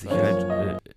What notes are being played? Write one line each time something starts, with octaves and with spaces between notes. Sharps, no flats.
F#2 F3 A#3 C#4 C#5
D#5